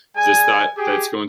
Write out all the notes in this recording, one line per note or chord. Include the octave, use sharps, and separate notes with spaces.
G3 G#4 G#5
G4 G#4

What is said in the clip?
Is this thought that's going